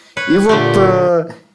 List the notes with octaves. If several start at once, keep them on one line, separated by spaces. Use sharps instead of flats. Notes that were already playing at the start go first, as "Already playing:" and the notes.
B4 C#5
A#2 D3 A3 G4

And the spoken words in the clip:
И вот э,